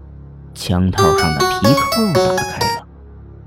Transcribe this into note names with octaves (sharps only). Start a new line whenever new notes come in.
G4
F#5
F#4
C#4
C#6
E5
F#3
G#5
A#4